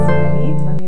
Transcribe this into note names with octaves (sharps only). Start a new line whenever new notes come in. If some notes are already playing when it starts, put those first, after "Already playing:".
Already playing: F2 D3 F3 A3 D5
C5